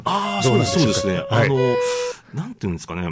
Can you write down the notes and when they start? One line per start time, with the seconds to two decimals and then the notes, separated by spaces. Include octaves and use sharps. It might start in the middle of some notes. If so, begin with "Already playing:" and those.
0.23 F5
0.68 C#5
1.55 B4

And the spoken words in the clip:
ああ、どそうです、そうですね。はいあの、なんていうんですかね。